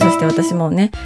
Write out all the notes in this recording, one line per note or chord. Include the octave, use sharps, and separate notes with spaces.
E4